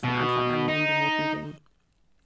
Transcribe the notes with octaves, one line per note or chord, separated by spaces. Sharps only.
B2
D#4